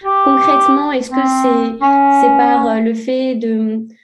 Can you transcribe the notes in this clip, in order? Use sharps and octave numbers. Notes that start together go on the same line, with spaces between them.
G4
C4
C#4